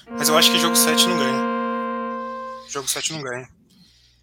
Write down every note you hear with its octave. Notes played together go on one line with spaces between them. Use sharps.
A#3 C5